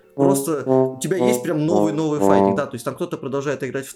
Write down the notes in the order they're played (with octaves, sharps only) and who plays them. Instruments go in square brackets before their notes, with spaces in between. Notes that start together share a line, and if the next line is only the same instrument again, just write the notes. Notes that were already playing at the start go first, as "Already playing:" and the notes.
[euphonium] C#3
C3
B2
G#2
G2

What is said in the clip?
просто у тебя есть прям новый-новый файтинг, да, то есть там кто-то продолжает играть в